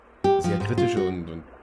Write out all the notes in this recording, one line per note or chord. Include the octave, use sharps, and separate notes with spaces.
G4
F3
G#2
F4
F#4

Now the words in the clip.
Sehr kritische und, und